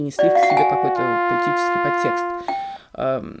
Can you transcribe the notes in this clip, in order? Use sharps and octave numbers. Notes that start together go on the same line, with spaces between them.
F#4 D5
F5
F#5
G5
G#5
F4
G5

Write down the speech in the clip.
несли в себе какой-то политический подтекст. Эм,